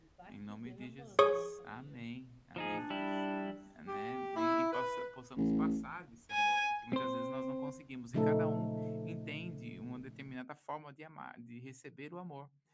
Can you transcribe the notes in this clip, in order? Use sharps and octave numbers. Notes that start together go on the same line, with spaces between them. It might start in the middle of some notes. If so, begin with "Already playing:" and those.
G#4 C#5 C#6 D#6
F3 D#4 G#4
D4
G3 E4
G4
E4
B4
A1
G#5
C4 C5
A#2 C#3 F3 A3 D#4 A4